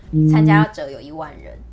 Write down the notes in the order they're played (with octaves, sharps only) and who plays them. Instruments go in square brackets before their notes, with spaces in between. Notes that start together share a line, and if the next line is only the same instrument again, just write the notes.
[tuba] D#3